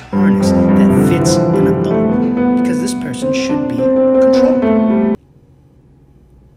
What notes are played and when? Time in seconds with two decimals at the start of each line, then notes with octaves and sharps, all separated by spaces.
0.13 G2
0.40 F2
0.69 G2
0.90 C3
0.97 D3
1.19 E3
1.24 F3
1.54 G3
1.72 G3
1.90 A3
2.09 B3
2.37 B3
3.22 C4
3.49 D4
3.78 C4
3.96 C4
4.15 C4
4.33 B3
4.62 A3
4.90 G3